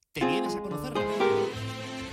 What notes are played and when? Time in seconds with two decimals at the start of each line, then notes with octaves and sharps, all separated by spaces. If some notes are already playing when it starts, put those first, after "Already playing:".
0.21 C4 F4 G#4
0.46 G#3
0.71 D3
0.95 G#3 G#4 C5
1.20 G#3 G4 A#4